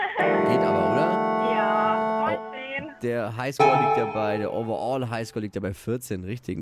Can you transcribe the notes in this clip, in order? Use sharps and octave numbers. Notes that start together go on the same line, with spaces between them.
D#3 F3 G3 A3 F#5
A4 G5 G#5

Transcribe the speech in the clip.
Geht aber, oder? Ja, mal Oh. sehen. Der Highscore liegt ja bei, der Overall Highscore liegt ja bei 14 Richtigen.